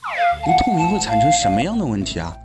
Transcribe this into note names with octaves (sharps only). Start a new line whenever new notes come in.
F5
A5
F#5
A5
F5